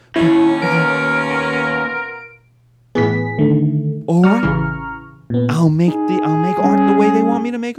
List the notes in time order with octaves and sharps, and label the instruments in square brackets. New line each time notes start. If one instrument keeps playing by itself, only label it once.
[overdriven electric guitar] D#2 [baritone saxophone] C#4 [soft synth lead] E4
[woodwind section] B3 F4 A#4 [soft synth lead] D7
[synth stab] A2 E3 B3 [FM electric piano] G#4 B6
[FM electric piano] D3 D#3 A3
[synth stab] G3 [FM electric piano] A#5 C#6 F6
[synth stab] A1 C#3 E3
[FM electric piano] A#2 B3
[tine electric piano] D#4 [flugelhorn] G#4
[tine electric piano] G3 C#4